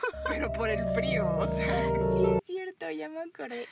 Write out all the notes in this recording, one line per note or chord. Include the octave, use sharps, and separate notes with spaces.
C#2 D#5
C3 E5
D5
F#3 D#5
D#3 D#5
C#2 A#4
C3 A#4
F#3 A4
A4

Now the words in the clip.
pero por el frío, o sea, Sí, es cierto, ya me acordé.